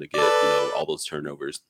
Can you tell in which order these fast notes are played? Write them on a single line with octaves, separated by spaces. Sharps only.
D5 A4 B4